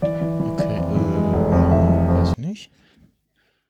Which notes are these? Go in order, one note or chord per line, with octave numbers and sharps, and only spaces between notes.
E3 D5
E3
E3
E3 D5
F2
E3
G#3
F1
F2
E3 E5
E3
F2